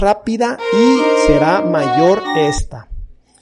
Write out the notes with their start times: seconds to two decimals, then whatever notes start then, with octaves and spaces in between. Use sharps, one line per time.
0.62 A#4 C5
0.95 D4 D#4 D#5
1.77 F#4
2.25 D4 G5 A#5 A#6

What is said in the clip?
rápida y será mayor esta.